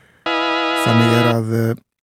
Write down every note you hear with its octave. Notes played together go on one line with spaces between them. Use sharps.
E4 B4 D#5 F5 G#5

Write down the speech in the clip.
Þannig er að uh,